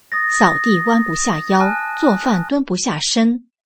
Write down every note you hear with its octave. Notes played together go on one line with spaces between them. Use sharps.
D#6 A6 A#6
G#5 A5 F6 F#6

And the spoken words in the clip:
扫地弯不下腰，做饭蹲不下身，